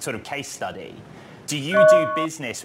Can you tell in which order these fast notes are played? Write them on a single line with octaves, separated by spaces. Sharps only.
F#6 D#5 C#6